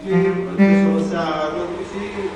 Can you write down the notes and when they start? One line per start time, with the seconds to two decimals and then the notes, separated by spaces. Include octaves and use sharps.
0.10 F3
0.59 G3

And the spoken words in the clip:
जो समस्या है लोग किसी